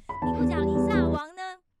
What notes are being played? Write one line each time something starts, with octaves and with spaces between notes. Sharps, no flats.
B5
E2 A5
E2
G3
E2
E2